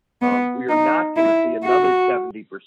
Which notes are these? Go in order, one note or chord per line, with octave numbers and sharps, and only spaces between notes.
B3
D#4
E4
F#4